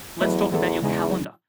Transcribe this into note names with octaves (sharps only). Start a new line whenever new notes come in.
E2 F#3 A3 E4 B4 D#5
E2 A2 E3 B3 E4 A4
E2 C#3 G#3 D#4 G#4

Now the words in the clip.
Let's talk about your calendar.